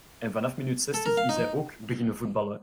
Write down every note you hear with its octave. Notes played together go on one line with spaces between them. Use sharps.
A4
A#4
F5
D#4